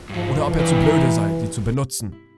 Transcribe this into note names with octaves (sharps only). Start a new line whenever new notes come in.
G2
G#2 F3
F#2
E3
G2
G#2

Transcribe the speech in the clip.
oder ob er zu blöde sei, sie zu benutzen,